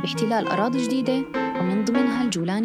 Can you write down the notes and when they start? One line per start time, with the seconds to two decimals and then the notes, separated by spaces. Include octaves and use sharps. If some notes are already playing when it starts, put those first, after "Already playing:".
Already playing: C#4
0.15 A#4
0.45 C5
0.74 B4
1.05 A#4
1.34 C4 A4
1.55 C4
1.64 B4
1.95 C#4 A#4